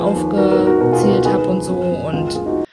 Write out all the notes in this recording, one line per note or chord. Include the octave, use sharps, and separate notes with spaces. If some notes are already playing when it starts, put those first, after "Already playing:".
Already playing: D#2 F3 G#4 B4
D#2
D#3 F#4 A#4
F#4 A#4
G#2
F#4 A#4
B2 F#4 A#4
F4 G#4
C#2 F#4 A#4
F#4 A#4
D#2 G#4 B4
F3
F#2
F#2
C#2 F4 G#4
C#2 F4 G#4
D#4 F#4